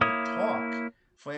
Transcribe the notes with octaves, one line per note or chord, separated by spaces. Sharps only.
A#3 E4 C#5 D#6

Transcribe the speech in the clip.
do talk foi